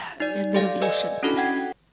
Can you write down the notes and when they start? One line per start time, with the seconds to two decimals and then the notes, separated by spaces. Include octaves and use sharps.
0.20 D#4 D5
0.54 G4 A4 D5 F5
0.81 A4 B4 D5 D#5 G#5
1.23 C#4 D4 E4 F#4 A4
1.37 F#5 G5 G#6